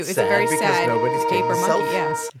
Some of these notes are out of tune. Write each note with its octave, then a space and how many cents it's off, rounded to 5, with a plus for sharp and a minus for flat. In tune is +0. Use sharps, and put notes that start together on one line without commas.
D#4 +25 A#4 +0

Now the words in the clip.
It's It's, a very sad because sad nobody's ape or taking monkey. Yeah.